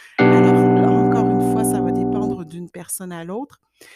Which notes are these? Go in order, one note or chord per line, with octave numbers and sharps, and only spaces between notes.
B1 B3 D4 G4 F#5 C7